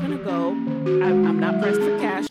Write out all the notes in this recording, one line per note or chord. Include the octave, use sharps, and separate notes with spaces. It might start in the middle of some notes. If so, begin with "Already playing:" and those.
Already playing: F3
G4
C#4
A#3
D#3
F#4
G#3
E4
F#3
G#4
C4
D4